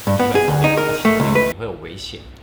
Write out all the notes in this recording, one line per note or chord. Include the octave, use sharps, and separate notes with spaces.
G2
B3
G#4
D2
D#4
A#4
A3
C#2
B4